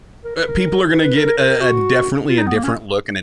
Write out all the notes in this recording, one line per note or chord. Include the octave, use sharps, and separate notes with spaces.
A#4
B4
A#4
B4
B4
A#4
A#4
A#4
A#4
F#4
F4
D#4
B3
A#3
C#4